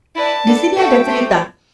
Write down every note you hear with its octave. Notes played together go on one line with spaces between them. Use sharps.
E4 B4 D5 A5
B3 D4 A4
F#4 A4 E5 G5 A5
A3 C4 G4 C5